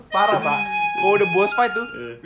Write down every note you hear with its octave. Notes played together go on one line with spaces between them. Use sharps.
D#5
G#5
F6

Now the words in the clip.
parah pak. Kalau udah boss fight tuh, Iya.